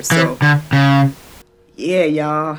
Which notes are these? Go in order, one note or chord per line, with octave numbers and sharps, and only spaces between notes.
E3
D3
C#3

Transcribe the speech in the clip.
So yeah, y'all.